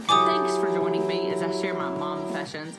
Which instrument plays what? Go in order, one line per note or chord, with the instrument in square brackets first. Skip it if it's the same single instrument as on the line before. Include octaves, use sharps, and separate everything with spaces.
[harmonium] F#3 E4 [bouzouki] G4 A4 G#5 [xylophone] D6 D#6